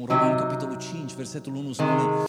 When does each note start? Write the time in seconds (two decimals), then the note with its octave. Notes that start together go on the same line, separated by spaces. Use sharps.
0.10 C3 F#3 C4 D#4
1.79 C3 D#3 G#3